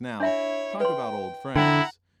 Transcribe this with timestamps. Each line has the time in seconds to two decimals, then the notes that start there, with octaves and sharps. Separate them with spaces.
0.20 D4 E4 C#5 E5
0.80 B4 G5 C6
1.56 D3 E4 F#5 G5 A#5